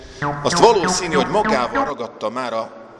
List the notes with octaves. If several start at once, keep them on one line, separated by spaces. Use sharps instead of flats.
D3
F3
F#3
F#3
A3
C#4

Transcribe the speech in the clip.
azt valószínű, hogy magával ragadta már a